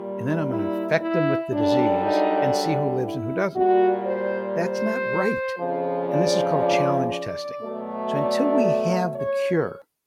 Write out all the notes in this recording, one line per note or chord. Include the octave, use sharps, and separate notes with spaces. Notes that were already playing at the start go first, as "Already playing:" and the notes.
Already playing: A#2 G3
E4
E4
F#2 D3 G3 D4
D#4
E4
A#2 G3 F#4
C5
C5
F2 C#3 F3
D5
D5
D5
B2 F#3 A3
D5
C#5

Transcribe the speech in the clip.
and then I'm going to infect them with the disease and see who lives and who doesn't. That's not right. And this is called challenge testing. So until we have the cure